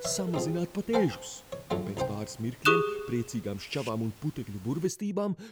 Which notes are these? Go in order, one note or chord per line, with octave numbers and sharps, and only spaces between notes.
C#5 E5
F3 C4 D#4
A4 B4 C5 F5 G5 G#5
C#5
F#2 D3 F#3 A3 F4
C2 D#4 C5 G5
G4 G#4 C#6 D#6 F#6 E7